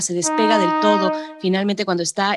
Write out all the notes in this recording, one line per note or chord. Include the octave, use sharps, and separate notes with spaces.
D#4